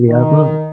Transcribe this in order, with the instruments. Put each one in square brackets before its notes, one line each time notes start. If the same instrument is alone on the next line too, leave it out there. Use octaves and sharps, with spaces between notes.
[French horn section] D#3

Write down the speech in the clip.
werden.